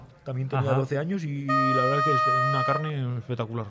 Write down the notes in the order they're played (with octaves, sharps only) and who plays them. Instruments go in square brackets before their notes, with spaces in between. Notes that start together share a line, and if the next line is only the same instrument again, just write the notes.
[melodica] D#5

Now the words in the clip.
también tenía Ajá. 12 años y la verdad que es una carne espectacular.